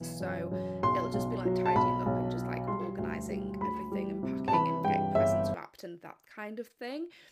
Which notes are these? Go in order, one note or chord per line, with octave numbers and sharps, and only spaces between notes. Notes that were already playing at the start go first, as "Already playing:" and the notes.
Already playing: B1 E3
F#2
F#2
B1 C6
B1
F#3
A5
B1 B5
B1
F#3
G3 C6
D2
G3
D2 B5
G3
C3
A5
E3 B5
G2 G5
G1 E5